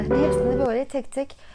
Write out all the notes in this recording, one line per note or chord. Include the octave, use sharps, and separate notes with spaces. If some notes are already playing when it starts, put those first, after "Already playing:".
Already playing: D2
F#3 G4 B4
F#3